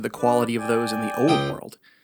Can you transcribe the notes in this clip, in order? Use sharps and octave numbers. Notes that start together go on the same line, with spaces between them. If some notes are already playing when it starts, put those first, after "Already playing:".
D4 B4 D5
D5 G5 G#5
C#2 G5 D#6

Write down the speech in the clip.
the quality of those in the Old World.